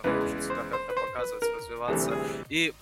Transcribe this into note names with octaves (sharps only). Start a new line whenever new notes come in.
E2 C#3 E3 G#3 B4
C5
C5
B4
C5
B4
A#4
D2 C3 E3 G3 A4
G#4